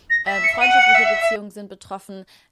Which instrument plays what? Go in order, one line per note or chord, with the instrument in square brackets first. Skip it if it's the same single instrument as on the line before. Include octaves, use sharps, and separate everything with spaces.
[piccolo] A#6
[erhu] E5 [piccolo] B6
[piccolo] C#7
[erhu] F#5 [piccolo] D#7
[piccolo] C#7
[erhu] E5